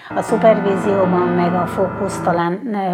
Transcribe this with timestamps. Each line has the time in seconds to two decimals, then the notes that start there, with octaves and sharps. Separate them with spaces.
0.10 B1
0.29 F3
0.47 B3
0.66 A2
0.84 B1
1.02 F3
1.21 B3
1.39 A2
1.57 E1
1.76 C3
1.94 G3
2.12 E2